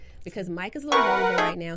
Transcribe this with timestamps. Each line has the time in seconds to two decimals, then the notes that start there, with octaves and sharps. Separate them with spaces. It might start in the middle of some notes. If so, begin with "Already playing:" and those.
0.92 C3 E3 A#4 B4 F#5 C#6
1.38 A3 D#4 G#4